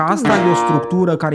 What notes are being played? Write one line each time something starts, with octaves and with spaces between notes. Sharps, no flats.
D3
C3
A#2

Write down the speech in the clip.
atunci. asta e o structură care